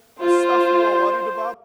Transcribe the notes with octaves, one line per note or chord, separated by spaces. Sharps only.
F4 C5